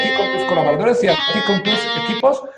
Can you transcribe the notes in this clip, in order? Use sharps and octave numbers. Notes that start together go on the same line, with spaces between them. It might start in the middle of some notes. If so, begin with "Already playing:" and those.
Already playing: C4
D#4
C#4
C4
A#3